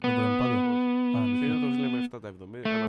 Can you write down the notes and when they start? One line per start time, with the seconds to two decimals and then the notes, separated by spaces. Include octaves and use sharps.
0.04 B3
2.65 A3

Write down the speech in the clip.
Δεν πάντα. το λέμε πάντα; Όχι, όχι. Α, αλήθεια. Συνήθως λέμε 7 τα 70, ανά